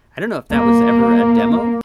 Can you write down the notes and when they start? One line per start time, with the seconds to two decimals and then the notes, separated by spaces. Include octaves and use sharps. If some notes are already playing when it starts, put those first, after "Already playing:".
0.52 A#3